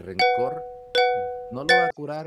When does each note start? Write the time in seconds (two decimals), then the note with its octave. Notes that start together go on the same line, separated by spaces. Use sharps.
0.19 B4 F#5
0.95 B4 F#5
1.69 B4 F#5 A6